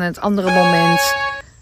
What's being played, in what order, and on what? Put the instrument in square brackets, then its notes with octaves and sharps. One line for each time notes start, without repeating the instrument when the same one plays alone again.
[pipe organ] C#5 [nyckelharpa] G#5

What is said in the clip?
En het andere moment